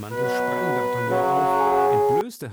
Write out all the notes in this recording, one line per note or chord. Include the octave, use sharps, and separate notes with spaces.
B2 F#3 B4
C#3 F#3
G#4